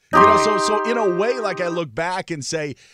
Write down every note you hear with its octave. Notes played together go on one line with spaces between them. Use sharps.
D#4 G4 C6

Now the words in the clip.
You know, so so in a way, like I look back and say